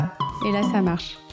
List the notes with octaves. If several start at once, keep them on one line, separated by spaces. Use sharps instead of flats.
C#3 B5
C#6
F#3 B3 B5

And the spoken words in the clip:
ça. Et là, ça marche.